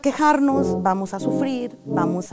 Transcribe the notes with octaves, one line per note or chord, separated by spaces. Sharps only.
F2 C3 F#3
C#3 F#3 C4 D#4
C#3 A3 D#4